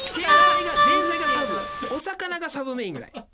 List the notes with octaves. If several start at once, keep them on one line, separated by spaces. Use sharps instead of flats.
D5
D5
D5